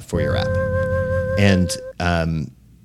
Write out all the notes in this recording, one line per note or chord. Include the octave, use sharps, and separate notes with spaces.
F#1 F2 G#2 C5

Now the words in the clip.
for your app. And um,